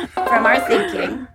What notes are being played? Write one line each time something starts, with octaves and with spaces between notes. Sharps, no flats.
F#4
C5
C#4
D#5
F5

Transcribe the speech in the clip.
from our thinking.